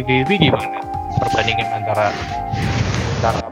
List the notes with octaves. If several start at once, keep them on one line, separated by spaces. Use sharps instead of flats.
G#5
G5
G#5
F5
G5
F5
G5
F5
G5
F5
G5
F5
G#5
G5
G5